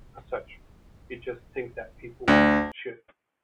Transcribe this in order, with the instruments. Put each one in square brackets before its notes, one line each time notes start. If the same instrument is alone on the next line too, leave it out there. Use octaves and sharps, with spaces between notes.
[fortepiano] D2